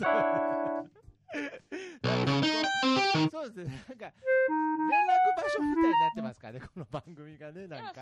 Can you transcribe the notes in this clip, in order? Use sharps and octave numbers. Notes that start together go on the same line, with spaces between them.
D4 E4 C#5 F#5
B1
C#3
D#4
G5
C4
G4
D#3
C5
D#4
D#4
G#5
F#5
D5
D4
E4
A#5
A3